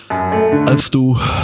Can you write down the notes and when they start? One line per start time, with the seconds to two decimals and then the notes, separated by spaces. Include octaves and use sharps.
0.10 F#2
0.32 A3
0.52 D3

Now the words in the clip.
Als du